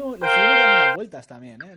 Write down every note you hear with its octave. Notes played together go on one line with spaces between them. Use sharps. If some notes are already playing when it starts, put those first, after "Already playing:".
A#4 C5 F5 G5